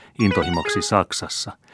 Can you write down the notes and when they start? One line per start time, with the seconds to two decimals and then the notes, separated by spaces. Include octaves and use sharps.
0.19 C#6
0.31 B4
0.42 F#5
0.54 A#5
0.65 G#4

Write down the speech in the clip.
intohimoksi Saksassa.